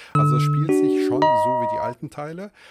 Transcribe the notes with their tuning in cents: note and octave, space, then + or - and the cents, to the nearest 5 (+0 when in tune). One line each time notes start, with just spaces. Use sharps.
D3 +0 E6 -35
D4 +0 F#4 +30
D#5 +0 A#5 +35